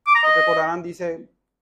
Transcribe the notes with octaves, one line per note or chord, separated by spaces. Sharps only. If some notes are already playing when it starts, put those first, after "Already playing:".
D6
A#5
D#5